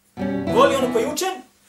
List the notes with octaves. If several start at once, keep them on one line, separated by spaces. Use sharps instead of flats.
B2 G3 C#4
E3 B3 E4
E3 B3 E4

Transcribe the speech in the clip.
Voli ono koji je učen